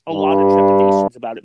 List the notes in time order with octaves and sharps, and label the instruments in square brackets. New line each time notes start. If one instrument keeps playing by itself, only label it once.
[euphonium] G2